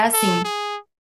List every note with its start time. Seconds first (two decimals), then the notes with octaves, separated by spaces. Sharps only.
0.13 A4
0.44 G#4